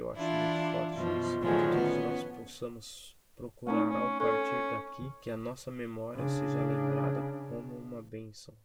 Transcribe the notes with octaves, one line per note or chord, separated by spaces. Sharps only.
E3 D4 E4 F4
F#2 B2 F3
A2 D3 D#3 F3 F#3 G#3
B3 C#4
A3 C4 C#4 D#4
C#4
C#4 A4
C#3 D4